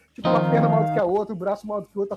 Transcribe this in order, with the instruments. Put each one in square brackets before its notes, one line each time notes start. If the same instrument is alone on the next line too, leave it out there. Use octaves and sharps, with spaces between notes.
[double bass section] D#3 [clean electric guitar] F3 [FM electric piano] C4 D#4 [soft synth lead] F5